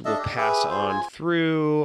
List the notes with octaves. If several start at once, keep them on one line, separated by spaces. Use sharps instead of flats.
D4 A4 D#5 E5
G4
G4 G#4 B4 E5
F4 G#4 C5
F4 G#5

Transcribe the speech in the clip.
will pass on through,